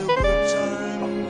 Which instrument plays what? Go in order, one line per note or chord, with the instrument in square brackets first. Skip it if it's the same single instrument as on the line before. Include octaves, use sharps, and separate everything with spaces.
[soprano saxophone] B4
C5
D5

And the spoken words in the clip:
a good time,